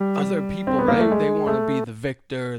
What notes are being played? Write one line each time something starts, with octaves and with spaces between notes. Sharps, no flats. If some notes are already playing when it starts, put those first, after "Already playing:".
Already playing: G3
C4
B3
A#3
A3
G#3
A3